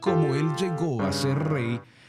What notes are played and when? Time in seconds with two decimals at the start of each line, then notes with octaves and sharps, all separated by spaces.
0.06 F4 G4 A4
0.99 G2 C#3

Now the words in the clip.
como él llegó a ser rey